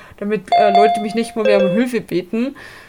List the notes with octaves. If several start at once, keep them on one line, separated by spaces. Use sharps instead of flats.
F5
F5
C5
C5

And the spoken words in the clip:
damit äh, Leute mich nicht mal mehr um Hilfe beten.